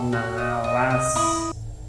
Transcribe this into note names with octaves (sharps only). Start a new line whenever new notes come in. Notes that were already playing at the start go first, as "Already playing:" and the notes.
Already playing: A4 G5
F#4
D#5
D#5
D#5
E4 B5 D#6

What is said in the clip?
nang alas.